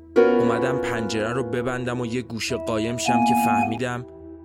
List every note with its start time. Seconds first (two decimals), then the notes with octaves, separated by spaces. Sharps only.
0.16 B3 C#4 F4 F#4 A#4 B4
3.06 A#3 B3 G#5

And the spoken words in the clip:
اومدم پنجره رو ببندم و یه گوشه قایم شم که فهمیدم